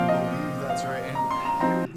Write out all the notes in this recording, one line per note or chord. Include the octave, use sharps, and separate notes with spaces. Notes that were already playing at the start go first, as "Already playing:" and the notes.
Already playing: A#2 F3 C4 F5 G5
D#5
F5
A#5
C6
A#5
F3 C4 D#4 A#5